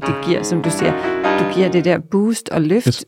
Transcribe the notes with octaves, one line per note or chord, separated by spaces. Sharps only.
C#3 C#4 D#4
G#2
G2 D4 E4
F#4
F#2 D#4 F4
F#2 E4 F#4
G2 D#4 F4
F#2